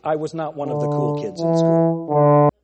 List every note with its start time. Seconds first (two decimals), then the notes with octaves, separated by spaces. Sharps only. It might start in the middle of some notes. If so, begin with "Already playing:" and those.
0.65 D3
1.38 E3
2.09 D3